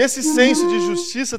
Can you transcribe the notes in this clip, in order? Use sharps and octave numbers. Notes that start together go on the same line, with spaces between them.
D#4
B3
D#4
F4